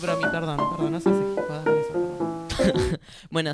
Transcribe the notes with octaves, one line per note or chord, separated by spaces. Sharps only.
C#5
F#6
C6
E4
G3
B4
A#4
F3
E3
C4
B2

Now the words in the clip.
pero mi perdón, perdón, no se hace joda con eso, perdón. Bueno,